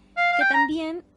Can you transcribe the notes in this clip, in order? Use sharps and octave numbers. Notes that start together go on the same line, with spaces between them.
F5
F5
G5
A#5